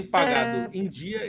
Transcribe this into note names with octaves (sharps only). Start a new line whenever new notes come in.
C#4
B3
A#3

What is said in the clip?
pagado em dia